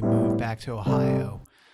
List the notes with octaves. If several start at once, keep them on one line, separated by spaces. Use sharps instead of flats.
A2 G3 B3 E4
C3 G3 A4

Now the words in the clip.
moved back to Ohio.